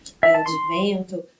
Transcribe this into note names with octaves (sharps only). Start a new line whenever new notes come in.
E5
A5
C6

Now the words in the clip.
é, de vento,